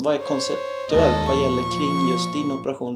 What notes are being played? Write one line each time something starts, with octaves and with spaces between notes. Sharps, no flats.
C5 C#5
D#2 D#3 G#3 A4 D#5
A#2 F3 C#6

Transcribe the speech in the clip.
vad är konceptuellt, vad gäller kring just din operation,